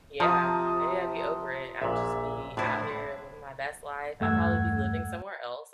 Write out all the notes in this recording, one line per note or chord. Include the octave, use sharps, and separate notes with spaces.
C3 F3 F4 A5 A#5 D#6
A#1 A#2 E5
A2 D4 E4 B4 C5
E2 G2 A3 F#5 E6 G#6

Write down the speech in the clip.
Yeah, maybe I'd be over it. I'd just be out here living my best life. I'd probably be living somewhere else.